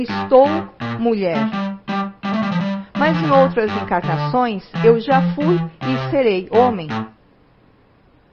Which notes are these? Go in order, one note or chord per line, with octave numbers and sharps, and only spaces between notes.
G2
G2
A#2
A3
G3
G3
G3
A3
G3
F3
G3
G3
F3
E3
D3
F2
G2
D3
E3
F3
F3
E3
C3
G2
A2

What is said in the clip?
estou mulher. Mas em outras encarnações eu já fui e serei homem.